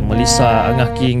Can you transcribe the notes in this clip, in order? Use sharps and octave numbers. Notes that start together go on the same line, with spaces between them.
A#3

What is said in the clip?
Melissa Angah King